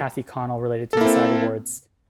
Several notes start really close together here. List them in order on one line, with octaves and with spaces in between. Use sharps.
A4 A#3 E4 C4